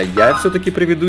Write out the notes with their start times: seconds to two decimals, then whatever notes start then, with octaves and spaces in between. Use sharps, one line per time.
0.17 E6
0.24 F6
0.30 D#6
0.37 F#6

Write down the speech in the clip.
я все-таки приведу